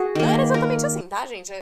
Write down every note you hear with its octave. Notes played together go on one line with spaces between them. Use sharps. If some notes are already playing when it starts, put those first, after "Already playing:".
Already playing: F#4 G#4
D#3 A#3
A#4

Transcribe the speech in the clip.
Não era exatamente assim, tá, gente?